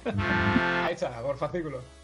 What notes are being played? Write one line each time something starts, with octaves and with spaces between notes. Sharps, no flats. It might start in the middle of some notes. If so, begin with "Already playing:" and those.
C3 F3 A3